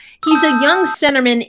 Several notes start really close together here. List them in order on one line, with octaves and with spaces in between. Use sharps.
E6 D#6 A5 G6